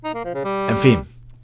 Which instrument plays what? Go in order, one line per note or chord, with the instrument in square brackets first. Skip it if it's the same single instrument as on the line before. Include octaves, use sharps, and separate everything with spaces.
[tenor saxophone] D#4
A#3
F3
C#3
G3